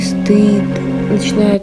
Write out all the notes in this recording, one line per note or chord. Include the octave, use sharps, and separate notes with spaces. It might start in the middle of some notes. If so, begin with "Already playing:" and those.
Already playing: C#3 F#3 C4 C#5
C5
A#4